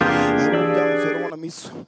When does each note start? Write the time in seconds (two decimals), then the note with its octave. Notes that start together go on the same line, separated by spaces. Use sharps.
0.01 E2 C3 A#3 B3 D4 F4 G4 G#4
0.52 E3 G4 D5 E6